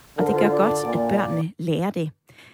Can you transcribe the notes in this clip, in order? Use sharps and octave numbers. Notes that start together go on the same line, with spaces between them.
D3 A#4
C5
F4
D5
A#2
D5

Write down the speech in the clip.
og det gør godt, at børnene lærer det.